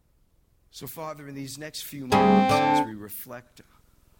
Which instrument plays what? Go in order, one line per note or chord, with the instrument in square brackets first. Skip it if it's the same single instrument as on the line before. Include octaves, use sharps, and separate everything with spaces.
[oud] D2 G3 G#4 [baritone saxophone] C4
[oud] D3 D4